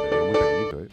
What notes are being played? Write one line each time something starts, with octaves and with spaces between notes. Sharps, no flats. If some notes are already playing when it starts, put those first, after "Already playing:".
Already playing: A4 D5
A4 D5
A4 D5